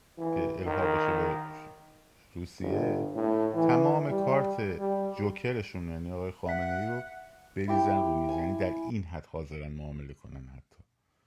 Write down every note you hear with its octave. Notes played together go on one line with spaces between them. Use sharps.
E3
D#3
G1
A2
E3
G3
G3
E5 F#5 B6
E4 G4 G5
G#5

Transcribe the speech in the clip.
که الحاقش به روسیه تمام کارت جوکرشون یعنی آقای خامنه ای رو بریزن رو میز. یعنی در این حد حاضرن معامله کنن حتی.